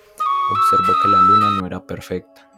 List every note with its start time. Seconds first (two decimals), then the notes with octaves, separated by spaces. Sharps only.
0.20 D#6
0.26 C#6
0.55 E6
0.84 E6
0.94 D#6
1.04 E6
1.41 D#6